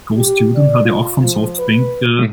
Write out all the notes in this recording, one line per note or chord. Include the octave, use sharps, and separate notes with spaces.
G4
D5
F4
F3
B4